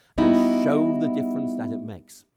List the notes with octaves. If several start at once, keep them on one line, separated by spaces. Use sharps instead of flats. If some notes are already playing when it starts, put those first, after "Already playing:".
G3 B3 D#4 E4 F#4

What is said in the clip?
and show the difference that it makes.